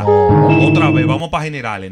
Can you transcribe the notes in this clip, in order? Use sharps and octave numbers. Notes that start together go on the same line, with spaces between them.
G#4 G#5 A#5
G#2 D3 D#3
D#4 E4 E7